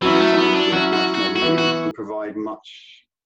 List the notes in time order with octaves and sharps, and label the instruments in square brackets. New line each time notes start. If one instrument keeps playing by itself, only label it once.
[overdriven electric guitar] E3 [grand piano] F#3 C#4 E4
[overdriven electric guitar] B3
A3
B3
D4
[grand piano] F#3 C#4 E4 [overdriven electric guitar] F#4
[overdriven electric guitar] F#4
F#4
F#4
[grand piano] E3 B3 E4
[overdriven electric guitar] F#4